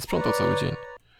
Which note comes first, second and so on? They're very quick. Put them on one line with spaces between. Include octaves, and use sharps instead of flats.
A#5 C#5 B4 D5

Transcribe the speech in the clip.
sprzątał cały dzień.